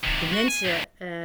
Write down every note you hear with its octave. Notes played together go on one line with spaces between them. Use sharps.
D#2 C3
F#4
G#5
D2 G#2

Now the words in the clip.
de mensen uh,